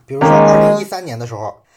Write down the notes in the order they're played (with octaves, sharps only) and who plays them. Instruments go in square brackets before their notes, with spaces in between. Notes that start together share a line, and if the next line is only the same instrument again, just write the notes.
[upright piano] D#3 A#3 C#4 G4 [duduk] G#3